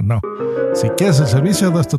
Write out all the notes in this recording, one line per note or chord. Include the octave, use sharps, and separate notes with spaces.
G#3 G#4
C3 A#4
C#4 C5
F3
E3 C#5
G3
A#3 C#5
G3
E4
E4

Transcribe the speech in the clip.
no. Si quieres el servicio, das tu